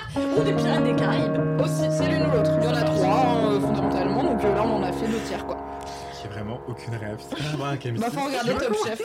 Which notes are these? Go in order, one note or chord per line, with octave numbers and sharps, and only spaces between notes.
C#4
D#3
A#3
C#4
D#3
D#3
D#3
D#3
D#4
F#2
D#3
D#4
D#4
D#4
F#2
F#2
C#3
C#2
C#2
C#3
C#2
C#2
C#2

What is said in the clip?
Ou des pirates des Caraïbes. Aussi, c'est l'une ou l'autre. Il y en a marche. trois, hein, euh, fondamentalement. Donc euh, là, on en a fait deux tiers, quoi. J'ai vraiment aucune rêve. C'est pas avoir un KM6. Bah, faut regarder Top Chef.